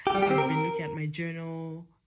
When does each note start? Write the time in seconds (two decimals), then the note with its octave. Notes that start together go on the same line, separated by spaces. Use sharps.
0.07 G4
0.15 G3
0.22 G4
0.30 C4
0.38 A#4